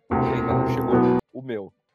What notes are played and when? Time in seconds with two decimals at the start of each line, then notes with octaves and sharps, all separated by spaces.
0.10 E1 D2 C3
0.50 E1 D2 C3
0.91 E2 B2 F#3 B3